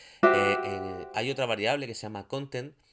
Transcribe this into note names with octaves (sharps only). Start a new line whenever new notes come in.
F#4 G4 C5 E5